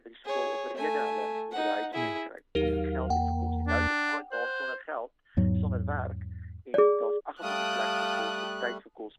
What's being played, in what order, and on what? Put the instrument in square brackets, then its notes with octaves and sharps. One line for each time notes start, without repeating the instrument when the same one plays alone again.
[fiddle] G#4 C#5
A3 G#5
D#4 F#5
E4 G#4
[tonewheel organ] D#2 F#3 F5 [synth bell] D#4 G4 A#4
[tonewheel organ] E2 A#3 [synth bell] F#5 G5
[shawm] D4
[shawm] C5 [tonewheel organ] F#6
[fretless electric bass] E2 G#2 F#3
[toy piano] G#4 D5
[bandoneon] G3 A3 [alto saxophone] F5 [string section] G5 A5 D#6 [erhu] F#6